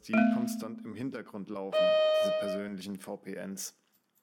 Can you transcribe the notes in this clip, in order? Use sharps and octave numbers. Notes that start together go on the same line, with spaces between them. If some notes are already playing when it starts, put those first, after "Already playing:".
A3 B3
D#5